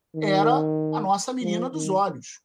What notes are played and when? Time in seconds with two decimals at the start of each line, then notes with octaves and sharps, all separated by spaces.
0.15 D#3
1.42 F3
1.73 D#3